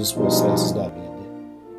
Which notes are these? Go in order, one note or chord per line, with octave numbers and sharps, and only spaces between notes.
B2 F3 G3 G#3 D4 D#4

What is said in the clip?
os processos da vida.